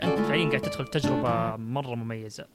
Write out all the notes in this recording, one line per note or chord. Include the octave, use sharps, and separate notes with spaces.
C#4 F4 F#4 G#4 A4 D5
D3 G#3 A3 E4 F4
D5
A3 C#4 D4 F4
E3 F3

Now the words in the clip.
أنت فعليا قاعد تدخل تجربة مرة مميزة.